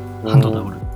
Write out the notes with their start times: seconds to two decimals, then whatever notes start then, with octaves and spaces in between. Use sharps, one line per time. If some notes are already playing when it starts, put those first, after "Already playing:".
0.23 A2